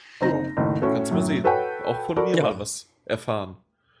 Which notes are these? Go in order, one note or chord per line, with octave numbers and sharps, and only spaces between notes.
F#1 C4 D#4 A#6
F#1 A2 D#3
A2 C#4 E4 F#4 A4
F#2 A2 F#3
F#4 A4 B4 C#5 F#5 G5
F#4 A4 A#4 D5 B5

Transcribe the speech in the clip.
Ja. Kannst du mal sehen. Auch von mir Ja. mal was erfahren.